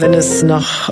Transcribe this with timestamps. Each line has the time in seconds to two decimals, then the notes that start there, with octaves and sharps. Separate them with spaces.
0.03 F2 C3 F3 A3 C5
0.30 A#4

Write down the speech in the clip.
wenn es nach